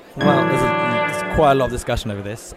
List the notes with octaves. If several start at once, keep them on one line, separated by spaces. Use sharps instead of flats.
A2 D3 E3 F#3 D4 G#6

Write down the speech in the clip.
Well, there's, a, there's quite a lot of discussion over this.